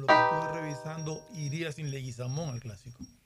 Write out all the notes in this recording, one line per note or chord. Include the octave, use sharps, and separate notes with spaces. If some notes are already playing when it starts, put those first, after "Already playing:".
D#4 G4 B4